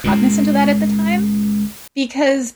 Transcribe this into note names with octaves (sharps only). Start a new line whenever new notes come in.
C#2 A#2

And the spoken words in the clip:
cognizant of that at the time because